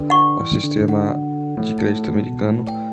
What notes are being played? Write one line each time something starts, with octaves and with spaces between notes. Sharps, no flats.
F#5 C#6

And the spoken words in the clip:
ao sistema de crédito americano